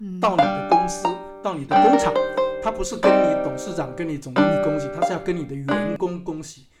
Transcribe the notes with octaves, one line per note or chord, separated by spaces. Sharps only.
G3 D4 F5
G#5
A#5
D#3 G3 D4 G5
A#4
C5
C5
G3 C4 D#4 D5
G3 D4
F5
G#3 D4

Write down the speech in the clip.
到你的公司，到你的工厂，他不是跟你董事长、跟你总经理恭喜，他是要跟你的员工恭喜。